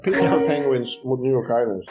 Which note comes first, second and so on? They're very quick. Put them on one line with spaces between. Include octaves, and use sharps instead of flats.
C#4 A#4 F#5